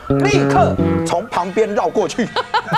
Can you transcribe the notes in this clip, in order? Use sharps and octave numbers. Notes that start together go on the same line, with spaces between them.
C#3
C#3
F#2
F#2 E3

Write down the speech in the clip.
立刻从旁边绕过去。